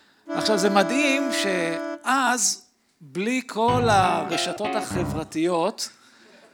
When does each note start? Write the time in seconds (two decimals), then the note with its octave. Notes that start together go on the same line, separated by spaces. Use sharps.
0.28 D4 E4
3.68 G#1 A#2 C4 F#5
4.03 G3 F#4 A5
4.31 F4 C5 E5 F5 G5
4.64 C#4 F4 F#4 G#4
4.90 C#2 G2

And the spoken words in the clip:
עכשיו זה מדהים שאז בלי כל הרשתות החברתיות